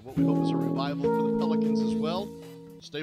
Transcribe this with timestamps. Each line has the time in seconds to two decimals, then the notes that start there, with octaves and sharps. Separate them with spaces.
0.17 E1 E3 C#4
1.04 A3 A#4